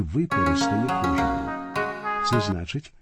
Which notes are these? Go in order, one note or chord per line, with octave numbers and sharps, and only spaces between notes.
C#4 C#5
C#4
A#3
F#3 G#4
C#4
A#3 F#4
D#4
G#3 F#4
G#4
G#3